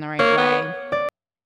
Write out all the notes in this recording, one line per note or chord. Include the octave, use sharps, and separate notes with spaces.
A#3 C#5
B3
D5